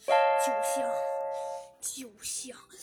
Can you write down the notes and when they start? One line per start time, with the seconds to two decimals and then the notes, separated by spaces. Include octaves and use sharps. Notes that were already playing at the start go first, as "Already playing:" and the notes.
0.08 C#5 D#5 F5 A5